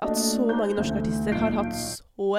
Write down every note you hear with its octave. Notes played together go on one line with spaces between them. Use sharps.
A3 A#3 D4 F#4 D#5 A5
D#4 C5 G6
D2 E3 A3
B1 A#2 F4 G6 C7 D7